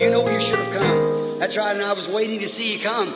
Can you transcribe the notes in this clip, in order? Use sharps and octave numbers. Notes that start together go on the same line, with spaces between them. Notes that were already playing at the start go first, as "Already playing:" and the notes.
Already playing: A#2 F3 A#3 A4
G#4
G4
D#3 G#3 B3 C5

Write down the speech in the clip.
You know you should have come. That's right, and I was waiting to see you come.